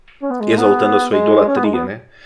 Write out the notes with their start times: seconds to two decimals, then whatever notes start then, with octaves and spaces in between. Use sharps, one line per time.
0.22 C#4
0.31 B3
0.40 G#3
0.58 B3
1.12 G#3
1.48 C#4
1.56 B3
1.64 G#3
1.74 B3